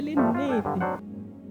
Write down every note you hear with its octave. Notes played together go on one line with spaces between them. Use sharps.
F3 G3 A3
F4 F5
D4 A4 G5 G#5
G2 D3
F#3 D4 C5 F#5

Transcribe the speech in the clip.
le nnete.